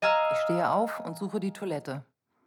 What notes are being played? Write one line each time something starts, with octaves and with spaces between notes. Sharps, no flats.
D#5 F5 G#5 A#5 E6